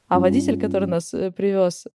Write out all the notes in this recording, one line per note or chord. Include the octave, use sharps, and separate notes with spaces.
G2 G3 C#4 F4